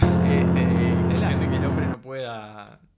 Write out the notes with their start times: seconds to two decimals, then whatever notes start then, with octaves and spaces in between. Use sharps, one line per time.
0.02 F2 G#2 C3 F3